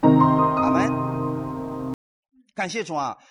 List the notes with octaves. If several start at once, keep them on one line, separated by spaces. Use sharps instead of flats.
C3 D#3 C4 D#4 A#5
C6
D#6
D#6